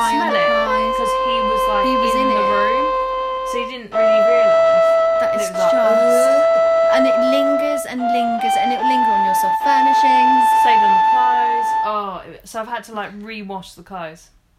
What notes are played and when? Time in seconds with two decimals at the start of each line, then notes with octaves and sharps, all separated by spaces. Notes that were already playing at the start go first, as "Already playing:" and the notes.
Already playing: A#5
0.31 D5
0.70 C5
3.95 E5
5.57 E5
8.01 F5
8.41 G5
8.82 A5
9.62 A5